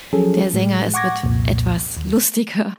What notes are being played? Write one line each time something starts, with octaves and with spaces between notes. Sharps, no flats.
F3 F#3 C#4 G#4 A4
A2 G#3
F#5 C#6 D6 G#6 A#6
C2 F2 A#2
D#2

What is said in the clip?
Der Sänger, es wird etwas lustiger.